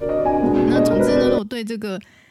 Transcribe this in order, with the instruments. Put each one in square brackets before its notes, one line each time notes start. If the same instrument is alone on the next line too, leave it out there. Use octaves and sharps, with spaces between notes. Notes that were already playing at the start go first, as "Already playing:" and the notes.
Already playing: [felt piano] D3 A#4 D5
D#5
G#5
B2 G#3 B3 D4
D#5
A#4
B4
D5